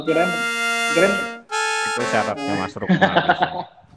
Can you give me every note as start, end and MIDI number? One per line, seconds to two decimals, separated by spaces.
0.08 1.37 58
0.08 1.37 77
1.52 1.99 69
1.52 1.99 80
1.52 1.99 89
1.99 2.29 57
1.99 2.29 60
1.99 2.29 73
2.36 2.66 68